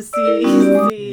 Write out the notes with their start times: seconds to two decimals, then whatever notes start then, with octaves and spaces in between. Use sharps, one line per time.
0.13 D5 E6
0.25 E4 A#4
0.44 G3 B3 C#4 D#4 F#4 A#4
0.60 G4 D5
0.75 G#3 D6 D#6